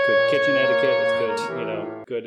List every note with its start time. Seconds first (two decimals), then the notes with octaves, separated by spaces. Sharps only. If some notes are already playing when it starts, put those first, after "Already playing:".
Already playing: C#5
0.14 A#2
0.36 A#2
0.59 A#3
0.81 A#2
1.03 A#3
1.25 A#3 A#4
1.48 E3 G4
1.70 A2 F4